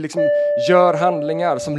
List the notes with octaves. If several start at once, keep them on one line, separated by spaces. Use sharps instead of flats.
D5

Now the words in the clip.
liksom gör handlingar som